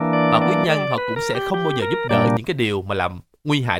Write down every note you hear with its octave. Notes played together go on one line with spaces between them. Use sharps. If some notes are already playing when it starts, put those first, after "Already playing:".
Already playing: E3 A#3 D4
D5
D5
D5
B4
A#4
G4
G4
A#4
A#2 G3 A#3 D4 D5